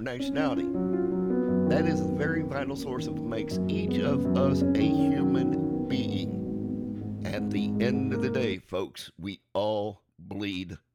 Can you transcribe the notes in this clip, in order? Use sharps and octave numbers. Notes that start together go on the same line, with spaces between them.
C#4
C#4
F4
F#3
F4
F#3
B3
F#2
D#3
F#3
B3
D#3
F#3
C#4
A#3
D#3
A#3
A#3
F#2
G#3
B3
C#3
F#2
C#3
C#4
D#3
C#4
F#3
D#3
D#3
B3
G#2
G#2
F#3
G#2
B3
G#2
G#2
G#2
G#2
G#2
G#3
G#2
A#3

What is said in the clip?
nationality. That is the very vital source of what makes each of us a human being. At the end of the day, folks, we all bleed